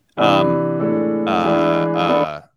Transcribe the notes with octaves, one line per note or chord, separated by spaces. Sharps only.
C3 E3 B3 D4
A2 G#3 D4 A4
E3 G#3 D4
B3 D4 A4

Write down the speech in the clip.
um, uh, uh,